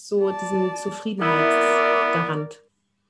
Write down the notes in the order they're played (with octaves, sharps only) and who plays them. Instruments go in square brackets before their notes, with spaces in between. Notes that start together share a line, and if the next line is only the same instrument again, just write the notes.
[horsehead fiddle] D5 A5
[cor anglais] B3 [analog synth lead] E4 [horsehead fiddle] A#4 D5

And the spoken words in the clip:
so diesen Zufriedenheitsgarant.